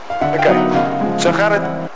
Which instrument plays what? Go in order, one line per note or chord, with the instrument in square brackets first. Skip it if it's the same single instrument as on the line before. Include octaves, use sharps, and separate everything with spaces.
[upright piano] F5
[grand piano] D3 [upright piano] E5 F#5
[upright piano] F5 G5
[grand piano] F#3 B3 D#4
[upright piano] E5 F#5
[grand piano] C#3 [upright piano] D#5 F5
[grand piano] F3 G#3
E3
G3 C4 E4
[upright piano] F#5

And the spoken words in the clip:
OK. So Gerrit